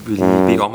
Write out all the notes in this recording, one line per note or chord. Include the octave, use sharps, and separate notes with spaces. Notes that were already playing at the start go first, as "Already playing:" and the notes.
F#2